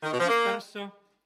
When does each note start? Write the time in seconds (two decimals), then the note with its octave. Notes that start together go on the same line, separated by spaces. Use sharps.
0.02 D#3
0.11 B2
0.19 F3
0.28 A#3